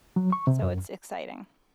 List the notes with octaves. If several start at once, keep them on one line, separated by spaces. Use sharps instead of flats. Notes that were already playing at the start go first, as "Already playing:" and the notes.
F#3
C#6
C3
F#2